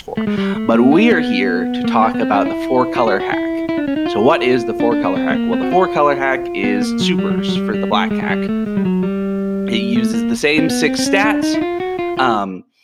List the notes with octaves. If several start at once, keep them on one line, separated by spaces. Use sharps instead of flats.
A3
G#3
G3
A3
A#3
D#4
B3
A#3
B3
B3
C4
C#4
E4
F4
F#4
F#4
E4
E4
D4
C#4
D#4
F4
D4
D4
C#4
C4
A3
A#3
C4
F#4
F4
B3
A#3
F#3
G3
F#3
G3
F#3
G3
G3
A3
G#3
G#3
G3
A3
G#3
G3
F#3
G3
A3
A#3
C4
B3
C4
C4
C#4
D4
D#4
E4
F4
F#4
F4
F4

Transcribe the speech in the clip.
for. But we are here to talk about the four color hack. So, what is the four color hack? Well, the four color hack is supers for the black hack it uses the same six stats. Um,